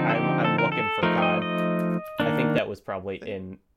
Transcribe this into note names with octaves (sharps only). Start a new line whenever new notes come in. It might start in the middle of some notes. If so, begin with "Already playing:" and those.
Already playing: D3 F3 C4 D#4
A4
G4
A4
A#4
A4
F3 A3 D#4 A#4
D#5
D#5
D#3 A#3 D4